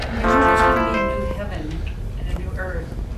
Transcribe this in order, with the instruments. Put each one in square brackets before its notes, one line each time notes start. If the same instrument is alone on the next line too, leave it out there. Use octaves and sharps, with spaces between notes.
[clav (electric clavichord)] F3 [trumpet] A3
[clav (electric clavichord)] F3
F3
E4
C5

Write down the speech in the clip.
know there's going to be a new heaven and a new earth.